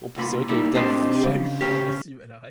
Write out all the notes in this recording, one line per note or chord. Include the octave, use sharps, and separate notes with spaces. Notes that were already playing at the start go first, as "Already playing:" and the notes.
C2 A#2 B5
G3 A#3 D#4 E4
C4 D4 G4 C5 D5 D#5
C#3
C#3 C#4 G4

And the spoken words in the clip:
En plus, c'est vrai qu'avec ta voix. J'ai eu peur. Merci.